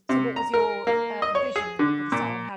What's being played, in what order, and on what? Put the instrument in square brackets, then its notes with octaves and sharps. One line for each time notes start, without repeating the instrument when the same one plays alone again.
[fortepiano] C3
A#5
A#4
A#3
D#5
C#5
G#4
D3
A#2